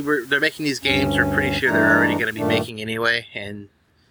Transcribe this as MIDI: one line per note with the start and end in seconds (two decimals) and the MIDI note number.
0.83 1.57 38
0.83 1.57 43
0.83 1.57 61
1.67 2.17 43
1.67 2.17 52
1.67 2.17 56
1.67 2.17 57
1.67 2.17 62
1.67 2.17 82
2.37 2.61 43
2.37 2.61 46
2.37 2.61 51
2.37 2.61 57
2.37 2.61 62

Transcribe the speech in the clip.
We're they're making these games. We're pretty sure they're already gonna be making anyway, and